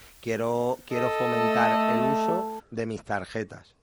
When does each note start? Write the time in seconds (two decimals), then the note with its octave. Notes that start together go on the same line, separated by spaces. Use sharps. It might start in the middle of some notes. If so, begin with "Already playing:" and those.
0.92 A4 D#5
1.36 A3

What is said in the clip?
Quiero, quiero fomentar el uso de mis tarjetas.